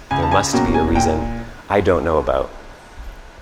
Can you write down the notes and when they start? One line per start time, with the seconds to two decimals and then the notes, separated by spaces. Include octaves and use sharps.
0.11 C#2 G#5
0.23 A5
0.31 G#5
0.53 B2 F#3 A#3 C#4 G5
0.74 G#5
0.95 A#2 G5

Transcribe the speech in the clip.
There must be a reason I don't know about.